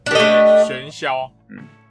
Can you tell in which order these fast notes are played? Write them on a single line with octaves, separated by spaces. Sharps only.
D4 G4 D#5 A3